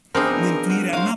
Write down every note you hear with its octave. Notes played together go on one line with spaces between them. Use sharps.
F3 B3 C4 D4 D#4 G#4 A#4
F#4
A#4 C5 C#5 F5